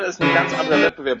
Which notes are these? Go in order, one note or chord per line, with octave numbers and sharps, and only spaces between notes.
F2 C#3 E3
C4
F3 G#3 D4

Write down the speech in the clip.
Das ist ein ganz anderer Wettbewerb.